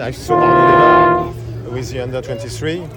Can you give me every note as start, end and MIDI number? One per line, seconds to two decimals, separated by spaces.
0.30 1.30 39
0.30 1.30 52
0.30 1.30 65